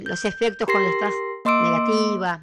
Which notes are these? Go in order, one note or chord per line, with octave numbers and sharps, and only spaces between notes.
G6
G4 A#4 C6 A#6 C7
A#3 D#5 C6 D6 E6 D7